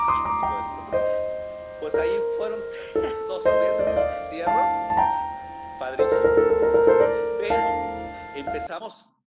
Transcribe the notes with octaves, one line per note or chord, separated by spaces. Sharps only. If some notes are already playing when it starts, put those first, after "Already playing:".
Already playing: A#5 D6
C6 D#6
A#5 D6
G5 A#5
C5 D#5
A#4
A4
C5 D#5
D5
D#5
D5 F5
F5 A5
A5
G5 A#5
A4 C5
A#4
A#4
A4
A4
A#4
A#4
A4 C5
A#4 D5
F5 A5
F5